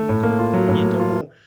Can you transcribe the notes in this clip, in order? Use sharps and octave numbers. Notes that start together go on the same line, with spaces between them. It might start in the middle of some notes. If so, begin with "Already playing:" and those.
Already playing: A3
A2
A#3
F4
F#3
A2
A#3
F4